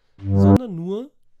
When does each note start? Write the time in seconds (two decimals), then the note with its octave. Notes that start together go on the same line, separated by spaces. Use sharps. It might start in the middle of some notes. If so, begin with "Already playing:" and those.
0.21 G2